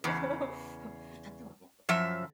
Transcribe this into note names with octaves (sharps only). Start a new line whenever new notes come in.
E2 C#3
F#2 F3 E5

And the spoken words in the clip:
いたってほら、もっと。え？